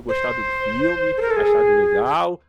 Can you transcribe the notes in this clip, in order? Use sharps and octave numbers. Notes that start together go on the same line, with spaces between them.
C5
A4
A#4
A4
G#4